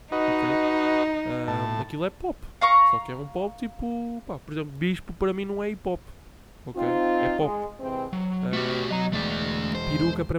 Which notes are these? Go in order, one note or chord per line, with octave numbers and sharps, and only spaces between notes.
D#4 F#4 B4 D#5
A2 A5
F5 A#5 C#6
C4 D#4 F4
G#3
C3 E3 G#3 C4
F#3
A3 F#4 G4
F#3 D#5 A#5
E2 G#3 A3 D5
C5